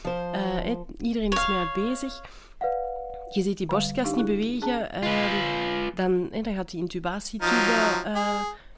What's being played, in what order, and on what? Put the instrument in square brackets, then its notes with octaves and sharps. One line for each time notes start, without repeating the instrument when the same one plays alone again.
[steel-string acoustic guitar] F3 C5
[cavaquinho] C#5 F5
[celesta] B4 D5 F5 F#5
[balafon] D3 G3 F5
D4 D#4 G4 F5
E4 G#4
C#4 G#4 A5
[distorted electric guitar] F4 B4
[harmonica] F3 F#3 D#4
G#4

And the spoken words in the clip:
Uh, iedereen is met haar bezig. Je ziet die borstkas niet bewegen. Um, dan, dan gaat die intubatietube uh,